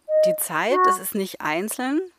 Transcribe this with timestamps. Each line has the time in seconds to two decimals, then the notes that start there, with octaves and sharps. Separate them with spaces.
0.08 D#5
0.70 F#4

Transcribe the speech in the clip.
die Zeit. Es ist nicht einzeln,